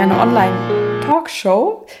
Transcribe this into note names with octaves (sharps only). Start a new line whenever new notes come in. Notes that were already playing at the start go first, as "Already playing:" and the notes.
Already playing: F3 F#4
A#2
A#2
G#3 G#4